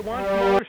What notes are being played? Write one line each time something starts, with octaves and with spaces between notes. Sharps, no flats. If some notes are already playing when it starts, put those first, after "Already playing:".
G3